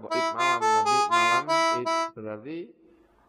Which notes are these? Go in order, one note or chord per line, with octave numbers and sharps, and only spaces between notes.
E4
F4
A4
G#4
F4
E4
E4